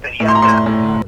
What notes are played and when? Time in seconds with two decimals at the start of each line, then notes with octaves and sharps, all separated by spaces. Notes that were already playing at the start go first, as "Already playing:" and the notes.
0.20 A2
0.28 C6
0.35 A#5
0.42 A2 C6
0.66 A2